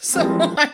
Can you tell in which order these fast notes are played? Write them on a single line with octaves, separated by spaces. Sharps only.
C4 F3 G3 E3 G#3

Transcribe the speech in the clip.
So I